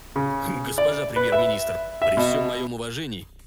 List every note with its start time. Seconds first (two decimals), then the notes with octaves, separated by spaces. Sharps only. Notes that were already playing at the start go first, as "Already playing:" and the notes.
0.16 C#3
0.78 D5
1.16 B4
1.32 E5
2.02 E5
2.17 B2